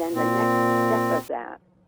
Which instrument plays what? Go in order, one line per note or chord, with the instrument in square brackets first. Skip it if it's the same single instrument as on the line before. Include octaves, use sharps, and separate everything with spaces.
[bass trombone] A#2 [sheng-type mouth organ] C4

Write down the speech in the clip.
then the next step of that